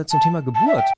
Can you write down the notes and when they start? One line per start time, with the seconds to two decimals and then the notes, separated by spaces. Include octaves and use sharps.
0.11 A5
0.55 A5
0.68 E5
0.77 G5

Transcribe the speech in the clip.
äh, zum Thema Geburt